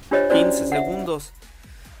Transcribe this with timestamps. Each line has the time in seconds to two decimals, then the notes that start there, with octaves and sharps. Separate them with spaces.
0.11 D4 F4 G4 C5 C#5 D#5
0.30 C#4 D4 E4 F#4 C5 D5
0.72 E5 F#5